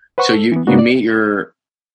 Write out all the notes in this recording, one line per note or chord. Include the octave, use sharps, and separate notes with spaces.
B4 C5 F#5 C#6
A4
E3 B3
G#2 C#3 A#3 B3 D4 F#4
D5